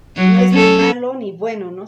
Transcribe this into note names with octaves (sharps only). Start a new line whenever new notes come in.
F#3
C#4 A4